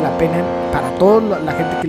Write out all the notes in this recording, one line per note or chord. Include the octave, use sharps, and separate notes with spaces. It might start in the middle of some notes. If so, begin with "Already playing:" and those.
Already playing: F2 F3 A#3
F4
G#4
F5
F5
F#5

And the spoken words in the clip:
la pena para toda la gente que